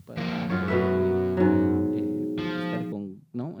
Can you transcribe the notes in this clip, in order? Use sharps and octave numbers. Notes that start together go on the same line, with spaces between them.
F2 A#3
F#2 F4 C#5
B2 B4 E5
G#2 F#3
F3